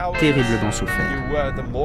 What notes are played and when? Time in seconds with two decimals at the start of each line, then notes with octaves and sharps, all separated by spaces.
0.14 A3 C5
0.39 F#3 G4
0.62 A#2
0.88 C2 F#4
1.11 C2
1.36 C2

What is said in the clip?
terriblement souffert.